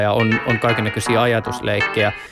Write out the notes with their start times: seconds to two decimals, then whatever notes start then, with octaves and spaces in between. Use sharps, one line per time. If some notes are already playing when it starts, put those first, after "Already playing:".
0.20 A#4
0.31 C#3 E3 A3 A4
0.50 F#4
0.69 A2 E3 G#3 G#4
0.88 A#4
1.06 B2 F#3 A3
1.44 B2 G#3
1.80 C3 D#3 G3 A4
1.99 G#4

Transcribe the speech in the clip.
ja on, on kaikenlaisia ajatusleikkejä,